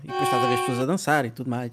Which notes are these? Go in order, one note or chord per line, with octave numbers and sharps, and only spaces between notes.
F#4 G5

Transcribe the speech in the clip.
E depois estás a ver as pessoas a dançar e tudo mais.